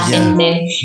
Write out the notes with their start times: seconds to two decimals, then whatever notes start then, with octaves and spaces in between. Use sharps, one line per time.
0.05 D#4
0.35 F4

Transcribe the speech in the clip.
gente.